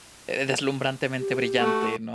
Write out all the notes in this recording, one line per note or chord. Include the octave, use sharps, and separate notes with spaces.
G4
A3 F#4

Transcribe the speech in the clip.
deslumbrantemente brillante, ¿no?